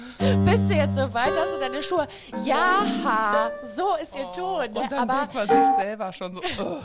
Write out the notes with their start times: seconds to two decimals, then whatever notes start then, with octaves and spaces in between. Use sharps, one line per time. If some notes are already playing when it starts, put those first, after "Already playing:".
0.20 G2
1.25 G4 C#5 D5
2.33 A#3 D#4 C5 A#5
2.53 A#4 B4 E5 F#5 G#5
2.66 B3 D4 F4 G#4 A4
2.80 G3 G#3 A#3 C4 D4 F5
2.98 E4
3.33 D5
5.49 C#4 D4 A#4 G5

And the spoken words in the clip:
bist du jetzt so weit, hast du deine Schuhe? Ja, ha, so ist ihr Ton. Ne? Oh, Und dann aber denkt man sich selber schon so, oh.